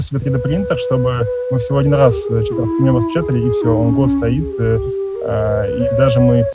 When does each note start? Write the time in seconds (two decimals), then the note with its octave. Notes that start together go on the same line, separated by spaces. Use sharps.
0.21 B4
1.86 A#4
2.11 G4
2.18 G#4
2.52 E4
3.17 G#4
3.40 G#4
3.62 D#4
3.83 C#4
4.40 G#4
4.50 G4
5.15 A#4
5.47 B4
5.80 C#5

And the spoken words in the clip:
себе 3D принтер, чтобы мы всего один раз э, что-то мне распечатали, и все, он год стоит, э, э, и даже мы к